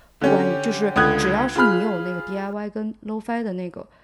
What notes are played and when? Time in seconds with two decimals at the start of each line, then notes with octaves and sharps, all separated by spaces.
0.21 D3 C#4 G4
0.96 C#2 D3 D#6 F#6 G#6
1.56 F4 G#4 B5 F6